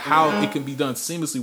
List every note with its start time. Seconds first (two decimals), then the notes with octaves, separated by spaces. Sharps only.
0.05 C#3
0.13 B2
0.21 A2
0.28 G#2 G#3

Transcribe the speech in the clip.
how it can be done seamlessly